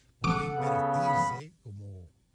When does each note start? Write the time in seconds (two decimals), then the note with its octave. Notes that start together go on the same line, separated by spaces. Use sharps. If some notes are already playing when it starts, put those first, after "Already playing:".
0.24 A4 F#5 D6
0.57 C#3 B3
1.03 B5